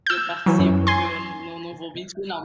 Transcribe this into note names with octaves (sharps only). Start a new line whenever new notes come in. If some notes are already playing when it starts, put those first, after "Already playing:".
E6 G6
E3 F#3
F#2
G#5 C6